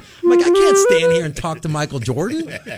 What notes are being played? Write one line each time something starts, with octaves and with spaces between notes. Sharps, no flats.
F4
F4
G4
B4
B4